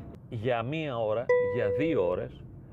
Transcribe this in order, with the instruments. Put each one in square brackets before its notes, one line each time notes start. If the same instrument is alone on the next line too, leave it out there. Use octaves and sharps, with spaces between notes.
[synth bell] B4